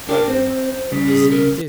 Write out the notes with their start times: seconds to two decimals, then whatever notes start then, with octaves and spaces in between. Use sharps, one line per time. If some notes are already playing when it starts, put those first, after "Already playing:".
0.09 D4 G4 A#4
0.28 C4 C5
0.92 C#3 G3
1.07 G#4
1.31 A#4